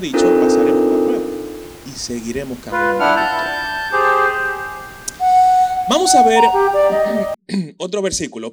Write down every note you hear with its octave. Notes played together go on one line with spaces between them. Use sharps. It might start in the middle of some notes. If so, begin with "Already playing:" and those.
C4 D4 D#4 F4 A4 A#4
F4 B4
D4 E4 F#5 F6
A5 G6
G4 G#4 C5
F#5
F#5
A#5
G4
D5
D#5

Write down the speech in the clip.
dicho, pasaremos la prueba y seguiremos caminando en victoria. Vamos a ver otro versículo.